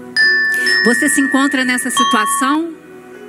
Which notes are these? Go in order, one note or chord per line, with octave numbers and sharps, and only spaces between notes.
A6
A#6
C#6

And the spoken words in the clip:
Você se encontra nessa situação?